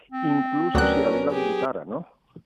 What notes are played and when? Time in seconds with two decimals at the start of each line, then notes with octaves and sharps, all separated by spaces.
0.12 C4
0.75 D2 F#3 B3 C#4 D4 A#4 F#6
1.31 G4 G#4